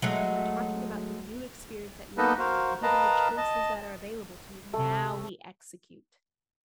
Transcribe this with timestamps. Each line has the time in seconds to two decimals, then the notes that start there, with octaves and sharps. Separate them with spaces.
0.02 F#3 G#3 A3
2.18 A#3 B3 D#4 A4 B4 D#5
2.39 F#4 A#4 C5 F5
2.83 A#4 B4 D#5 F5 A5 A#5
3.37 D#5 A5
4.73 C3 A3